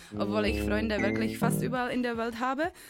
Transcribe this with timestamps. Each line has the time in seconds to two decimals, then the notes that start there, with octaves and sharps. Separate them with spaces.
0.12 G#2
0.47 C#2 E7
0.98 A2 C4 B6 C7
1.42 A#1 D#3 G3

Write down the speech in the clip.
obwohl ich Freunde wirklich fast überall in der Welt habe.